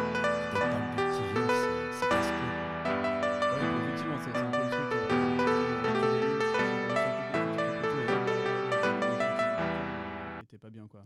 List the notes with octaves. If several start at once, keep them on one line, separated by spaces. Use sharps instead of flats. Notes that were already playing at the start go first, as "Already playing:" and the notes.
Already playing: E2 B2 A3 B4
B4
D5
B4
E2 B2 B3 D5
G4
B2 B3 A4
B4
A4
B4
E2 E3 G3 D5
G2 G3 B3 E5
E5
D5
D5
A2 E3 B3
B2 B3 D5
D5
B4
A4
E2 B2 B3 G4
B4
A4
B2 A3 A4
G4
A4
A4
A4
B4
B2 G3 B3 A4
D5
E5
A2 E3 A3 E5
D5
A4
B2 G3 B3 G4
A4
G4
D5
A2 G3 B3 B4
D5
E5
E5
E2 E3 G3